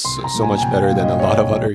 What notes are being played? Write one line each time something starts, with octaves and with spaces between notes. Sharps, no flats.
C2 C6
A#5
A#2 G3
G#5
G#5
C2 G5
F5
A#2 G3
D#5
C2 C#5
A#2 G3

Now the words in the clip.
so- much better than a lot of other